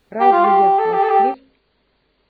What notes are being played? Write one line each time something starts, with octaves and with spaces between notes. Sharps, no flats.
G4
F4
G4
A4
G4
A4
G4